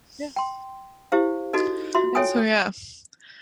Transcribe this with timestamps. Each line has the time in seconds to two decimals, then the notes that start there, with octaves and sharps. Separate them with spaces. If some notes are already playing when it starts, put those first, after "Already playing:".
0.36 G5 C6
1.12 E4 G4 C5 F5
1.53 D#4 F#4 A4 D#5
1.95 F4 F#4 E5 C6
2.15 A4 C#5 E5 G5 G#5 D#6